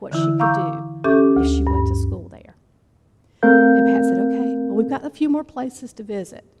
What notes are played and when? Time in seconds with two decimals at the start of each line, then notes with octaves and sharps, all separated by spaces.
0.11 D3 E3 E4
0.40 F5 A#5 C#6 D6 E6 G6
1.04 C#4 G4 A4 E5 D6 G6
1.36 D2
1.67 G2
3.43 A3 C4 A#4 F5 G6